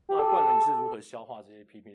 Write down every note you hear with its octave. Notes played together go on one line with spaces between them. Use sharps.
G4
A4
A4